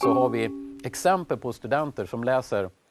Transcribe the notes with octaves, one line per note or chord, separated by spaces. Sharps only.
C#4 G4 G#5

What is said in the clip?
så har vi exempel på studenter som läser